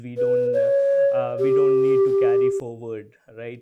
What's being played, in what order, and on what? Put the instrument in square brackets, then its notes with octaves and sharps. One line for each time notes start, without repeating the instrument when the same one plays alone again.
[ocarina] B4
C#5
G4